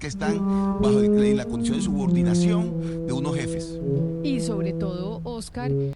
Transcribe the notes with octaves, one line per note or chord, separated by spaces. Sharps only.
G3
G#3
G3
G#3
A#3
G3
F3
E3
C#3
E3
C#3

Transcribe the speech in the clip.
que están bajo en la condición de subordinación de unos jefes. Y sobre todo, Oscar,